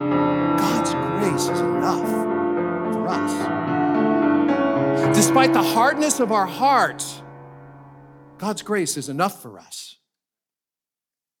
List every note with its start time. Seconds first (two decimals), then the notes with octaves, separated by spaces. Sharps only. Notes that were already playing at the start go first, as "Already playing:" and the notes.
Already playing: F2 C#3 D4
0.11 F2
0.39 E3
0.67 F2
0.93 C#3
1.21 G2 F4
1.48 F3
1.75 G2
2.03 A3
2.30 G2
2.57 F3
2.85 A3
3.12 G2
3.40 A1
3.66 D3 F4
3.94 A3
4.07 E4
4.22 G2
4.48 C#4 E4
4.75 C#3
5.03 C#2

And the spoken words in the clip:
God's grace is enough for us. Despite the hardness of our hearts, God's grace is enough for us.